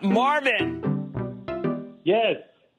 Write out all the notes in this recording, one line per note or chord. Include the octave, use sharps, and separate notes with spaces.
F#3 B3 A#4
F2 B2 E4 G4 F#5 A#6
D3 G3 C4 G4 A4
C2 B2 G3
C2 F4 E5 E6
E3 G#3 B3 G4 D5